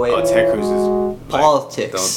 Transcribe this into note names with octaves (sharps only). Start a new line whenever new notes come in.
E3 F4 C#5
G#3 F#4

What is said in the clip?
wait, Oh, Ted Cruz is like, politics.